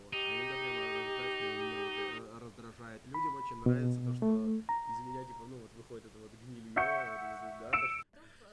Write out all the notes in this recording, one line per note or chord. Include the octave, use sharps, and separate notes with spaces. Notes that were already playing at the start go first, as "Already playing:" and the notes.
D#4 G4
B5
B2
A3
A#5
E5 F#5 C#6 G6 C#7
E6 C#7 D7 E7